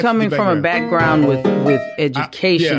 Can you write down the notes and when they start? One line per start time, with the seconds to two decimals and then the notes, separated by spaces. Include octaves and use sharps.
0.73 A#3 B6
1.00 D2 C3
1.22 C3
1.44 D#3 G3 G#3 A#3 C4 D#4
1.66 D#5 E5 A#6 D7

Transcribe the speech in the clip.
so coming from a background with with education.